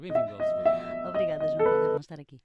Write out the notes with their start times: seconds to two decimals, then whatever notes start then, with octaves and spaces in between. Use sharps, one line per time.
0.10 D#5
0.15 E5
0.40 D#5
0.65 E5
1.14 D#5
1.40 D#5
1.59 A4
1.66 B4